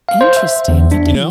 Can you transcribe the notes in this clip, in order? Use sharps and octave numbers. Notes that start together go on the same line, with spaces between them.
F5
C5
E5
E2
D4